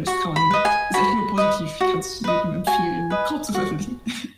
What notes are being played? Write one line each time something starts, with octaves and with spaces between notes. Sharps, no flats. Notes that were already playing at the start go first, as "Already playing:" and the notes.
F#4 C#6
B5
B4 D#5
G#5
F#4 B5
B4 D#5
F#4
B4 D#5
F#4 G#5
B4 D#5
F#4